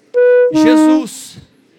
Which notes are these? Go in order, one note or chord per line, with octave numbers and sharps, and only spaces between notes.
B4
D#4